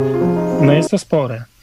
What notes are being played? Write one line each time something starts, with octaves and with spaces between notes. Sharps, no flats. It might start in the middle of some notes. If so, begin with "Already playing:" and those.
Already playing: C3 G#4
F4
F3
D#4
C4
D#4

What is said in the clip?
No jest to spore.